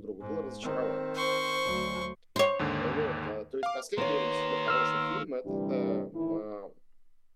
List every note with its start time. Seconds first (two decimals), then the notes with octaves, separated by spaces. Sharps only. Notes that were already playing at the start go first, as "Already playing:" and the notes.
0.20 G#2
0.62 D#3 C4
1.14 C5 C#6
1.64 D2 F#3
2.36 C5 C#5
2.59 D#2 G#2 D3
3.63 F5 D6
3.98 D#3 A#3 B3 C#5 A#5 C6
4.68 E6 F6
5.45 D2 G2 C3 E3 G3
6.13 A2 D#3 E3 E4